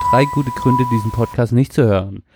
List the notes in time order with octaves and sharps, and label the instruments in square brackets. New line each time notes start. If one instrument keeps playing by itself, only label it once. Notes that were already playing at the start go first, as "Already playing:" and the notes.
Already playing: [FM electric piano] B5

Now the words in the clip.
Drei gute Gründe, diesen Podcast nicht zu hören.